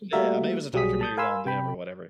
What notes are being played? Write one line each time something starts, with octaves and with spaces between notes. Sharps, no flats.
G3 A3 A#3 F#4 A#4 E5
B1 F#3 G3 G#4 D#6 B6
A5 D#6 G6
A#4 F5 G#5 B5 C6 E6
C3 G5 B5